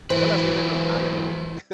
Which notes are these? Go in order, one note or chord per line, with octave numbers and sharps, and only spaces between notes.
E3 F#3 E4 B4 C5